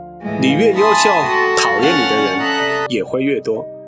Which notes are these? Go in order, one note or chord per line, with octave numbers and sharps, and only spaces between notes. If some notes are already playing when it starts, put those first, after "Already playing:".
A2 E3 G#3
E5 G#5 A5 B5 C6 D#6
F#4 A4
C#4 F#5 C#6 F6 A6
A4 E5 A#5 D#6 F#6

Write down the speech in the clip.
你越优秀，讨厌你的人也会越多，